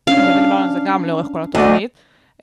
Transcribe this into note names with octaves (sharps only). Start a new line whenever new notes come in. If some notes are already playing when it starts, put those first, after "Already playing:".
C#4 D4 F5
D2 A3 F#4 D5 D#5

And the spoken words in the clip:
באמת דיברנו על זה גם לאורך כל התוכנית,